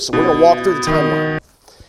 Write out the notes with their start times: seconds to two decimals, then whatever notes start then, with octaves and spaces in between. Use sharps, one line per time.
0.13 B2
0.87 D#3